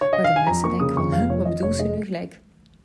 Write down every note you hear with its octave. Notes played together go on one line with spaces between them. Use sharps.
C#5
D#5
F5
G#5
F2 A#5
A#3 C#6
C#3 D#6
F2 C#6
F1 F5
F3 C#5
F2 D#5
F1 C#5
G#3 D#5